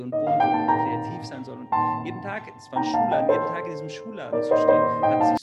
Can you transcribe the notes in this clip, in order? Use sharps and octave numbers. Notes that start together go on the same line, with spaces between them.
D#5
F5
G5
A5
G5 A#5
A5 C6
G5 A#5
F5 A5
D#5 G5
A4 C5
A#4 D5
C5 D#5
C5 D#5
D#5 G5
F5 A5